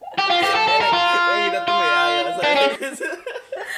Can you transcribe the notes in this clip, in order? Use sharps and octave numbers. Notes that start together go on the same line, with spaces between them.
G4
F4
G4
A4
A4
A#4
F4
F4
D4
C#4